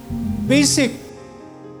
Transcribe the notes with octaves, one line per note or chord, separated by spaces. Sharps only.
F1 A#3
G#3
F1
G#3
C3 F3